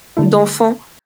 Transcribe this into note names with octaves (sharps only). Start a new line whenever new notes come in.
D3 A3 E4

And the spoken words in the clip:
d'enfants